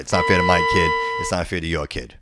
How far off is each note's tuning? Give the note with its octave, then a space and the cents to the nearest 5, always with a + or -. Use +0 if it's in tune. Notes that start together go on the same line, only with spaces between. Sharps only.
A#4 -25 B5 +10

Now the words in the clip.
It's not fair to my kid. It's not fair to your kid.